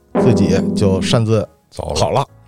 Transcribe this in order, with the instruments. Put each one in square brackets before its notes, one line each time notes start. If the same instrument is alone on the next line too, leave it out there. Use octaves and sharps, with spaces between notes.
[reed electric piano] G2 F3 G3 G#3 B3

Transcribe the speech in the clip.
自己就擅自走了，好了。